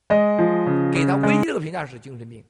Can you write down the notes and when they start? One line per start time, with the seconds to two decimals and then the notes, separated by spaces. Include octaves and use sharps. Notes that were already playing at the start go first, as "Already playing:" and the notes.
0.10 G#3 D#5
0.38 F3
0.66 C#3
0.95 C#3
1.23 G#3